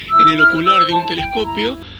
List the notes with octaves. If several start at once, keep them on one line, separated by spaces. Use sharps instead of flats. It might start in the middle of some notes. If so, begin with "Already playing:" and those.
E4 E6
F6
C5
E6
E4 A5
G5
E4
A#5